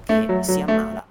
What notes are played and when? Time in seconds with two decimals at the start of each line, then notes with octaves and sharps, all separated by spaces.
0.09 A3
0.29 F#3
0.48 F#3
0.68 A3